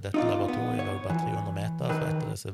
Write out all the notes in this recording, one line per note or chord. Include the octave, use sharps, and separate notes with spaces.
D#4 F4 D5
B3
C#5
E3
D#3 B4